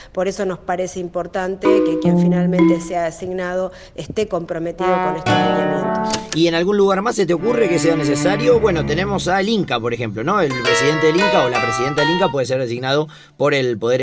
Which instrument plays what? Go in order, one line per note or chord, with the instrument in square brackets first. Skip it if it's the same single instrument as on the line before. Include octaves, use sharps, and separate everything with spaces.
[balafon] D#4 F#4 [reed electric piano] B4
[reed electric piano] F3
[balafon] E4
[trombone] F#3
[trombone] D#3 [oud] F#3 D4 F#4
[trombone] A3
[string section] D3
C#2
[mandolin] C5
A#4 C#5 E5
D#4 B4
G4 E5
A#4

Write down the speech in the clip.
Por eso nos parece importante que quien finalmente sea designado esté comprometido con estos lineamientos. ¿Y en algún lugar más se te ocurre que sea necesario? Bueno, tenemos al Inca, por ejemplo, ¿no? El presidente del Inca o la presidenta del Inca puede ser designado por el Poder